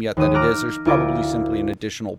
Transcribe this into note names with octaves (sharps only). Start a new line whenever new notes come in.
D#2 D#6
A#5 D6 F6 F#6
D2 E4 F4 A#4 D6